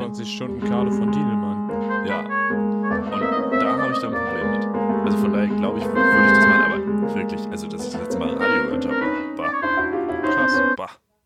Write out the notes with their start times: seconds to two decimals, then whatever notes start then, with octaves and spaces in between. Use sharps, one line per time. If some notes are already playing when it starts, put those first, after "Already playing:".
Already playing: G#3 A3
0.47 G3
0.62 G#3
0.77 G3
0.92 G#3
1.08 G#3
1.69 G#3 A#3
1.90 C5
2.10 B4
2.30 C#5
2.50 G#3 A#3
2.83 C#5
2.90 A3 B3 D5
3.06 A3 B3
3.11 D#5
3.21 A#3 C4 E5
3.32 D#5
3.36 B3 C#4
3.51 A#3 C4 E5
3.65 D#5
3.78 D5
3.91 D#5
4.13 A#3 D5
4.27 B3
4.41 G#3 A#3
4.74 G#3 A#3
4.89 G3 A3
5.04 G#3
5.20 G3
5.35 G#3
5.50 G#3
5.65 G#3 A#3
5.80 A3 B3
5.95 A#3 C4 C5
6.11 G#3 A#3
6.27 G3 A3
6.41 G3 A3
6.58 G#3
6.72 G3
6.87 G#3
7.02 G#3 A#3
7.79 A3 B3
7.94 A3 B3
8.10 A#3 C4
8.25 A3 B3
8.41 B3 C#4 A#4
8.71 C4 D4
8.89 A#4
9.01 C#4 D#4 B4
9.43 D5
9.53 C#5
9.62 D4 E4 C5
9.77 E4 F#4
9.93 F4 G4
10.08 E4 F#4
10.23 C#4 D#4 C5
10.38 C4 D4
10.53 B3 C#4